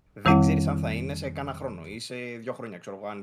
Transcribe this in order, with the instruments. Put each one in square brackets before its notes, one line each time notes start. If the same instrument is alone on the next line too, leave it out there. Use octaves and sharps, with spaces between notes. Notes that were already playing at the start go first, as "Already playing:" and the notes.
[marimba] F2 D#3 G3 C4 E4 F#5